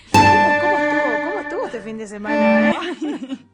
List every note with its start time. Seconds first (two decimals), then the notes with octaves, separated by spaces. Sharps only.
0.14 D4 A5
2.25 A3 D4